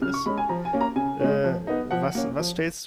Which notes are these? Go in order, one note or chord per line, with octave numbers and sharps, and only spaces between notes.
C#3 F6
C#6
G#3 C#4 B5
G#5
F3 A#5
G#5
A#3 C#4
A#5
C#3 G#5
G#3 C#4
F3
B3 D#4
F3 F#5
A#3 C#4
F3